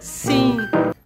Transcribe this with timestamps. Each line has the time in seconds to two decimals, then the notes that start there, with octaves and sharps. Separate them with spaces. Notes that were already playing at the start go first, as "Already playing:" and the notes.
0.24 C2 A#2 G4
0.59 G6
0.73 A#2 E3 G3 D#4